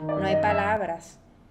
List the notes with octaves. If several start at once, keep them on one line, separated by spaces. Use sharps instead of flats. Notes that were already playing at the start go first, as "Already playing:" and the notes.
Already playing: D#3
D5
F#2
D#5
F#2
E5